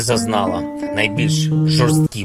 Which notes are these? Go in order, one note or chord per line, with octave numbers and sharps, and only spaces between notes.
A#3
D4
D4
D#3
D#3
D#3